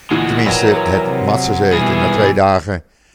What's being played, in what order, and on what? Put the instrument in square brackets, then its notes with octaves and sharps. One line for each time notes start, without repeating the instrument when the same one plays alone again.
[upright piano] D2 A#2 E3 [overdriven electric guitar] G#3 F#4
[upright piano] A#1 [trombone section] E3 A#4 [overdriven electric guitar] F#3
[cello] C3
[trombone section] D#2 E3 [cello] B2 G3 [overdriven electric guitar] G#4 B4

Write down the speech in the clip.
Tenminste, het matzes eten. Na twee dagen